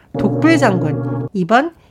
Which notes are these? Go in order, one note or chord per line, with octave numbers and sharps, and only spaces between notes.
B2 D3 A#3 C#4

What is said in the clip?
독불 장군, 2번